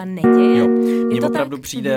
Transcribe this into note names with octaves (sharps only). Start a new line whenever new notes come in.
A#3 F#4